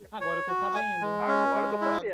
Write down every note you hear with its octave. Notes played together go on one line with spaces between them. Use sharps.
C#5
F#4
G#5
G#3
C#4
G#3
E4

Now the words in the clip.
Agora eu tô sabendo. Agora eu tô sabendo.